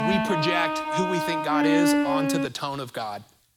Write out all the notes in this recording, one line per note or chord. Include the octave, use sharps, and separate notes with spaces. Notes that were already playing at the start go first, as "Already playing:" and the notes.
Already playing: A3
D#4
D#4
D4
C#4